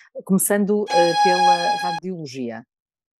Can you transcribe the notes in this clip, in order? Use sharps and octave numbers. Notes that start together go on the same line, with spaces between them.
G#5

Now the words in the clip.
começando uh, pela radiologia?